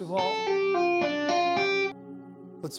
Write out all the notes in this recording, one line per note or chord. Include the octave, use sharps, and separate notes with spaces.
A4
G4
F4
D4
F4
G4